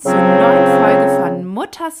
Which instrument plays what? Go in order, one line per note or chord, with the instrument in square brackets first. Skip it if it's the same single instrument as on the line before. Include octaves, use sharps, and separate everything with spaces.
[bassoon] C#3 [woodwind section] F3 F#3 C4